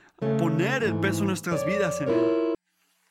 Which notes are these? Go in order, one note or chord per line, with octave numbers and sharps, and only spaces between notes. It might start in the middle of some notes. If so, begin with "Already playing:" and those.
C#3 A3 C#4
G#2 E3 A3
F2 C#5 D5
E4 F4 A#4 C#5